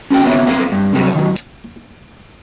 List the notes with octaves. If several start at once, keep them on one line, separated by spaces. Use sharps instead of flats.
C#4 F#4 A4 G5
B3 C4 F#4 C#5 D5 E5
B3 C4 F5
G2
C3 F#3 A4
D#3 F#3